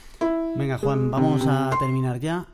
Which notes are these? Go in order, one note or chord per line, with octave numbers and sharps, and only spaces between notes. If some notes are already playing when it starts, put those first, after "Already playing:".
E4
G#3
C3
C3
C6